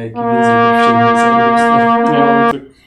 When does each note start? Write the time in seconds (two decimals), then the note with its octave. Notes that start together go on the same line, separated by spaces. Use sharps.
0.17 A#3
1.98 A#3